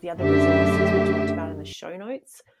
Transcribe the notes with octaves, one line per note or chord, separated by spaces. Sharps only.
F#2 D3 A3 G4 E5